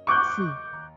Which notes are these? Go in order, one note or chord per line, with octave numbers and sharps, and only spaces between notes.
C#6 D6 F#6 G6